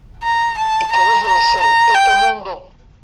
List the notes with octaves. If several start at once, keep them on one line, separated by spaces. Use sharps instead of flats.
A#5
A5
A#5
A#5
A#5
G5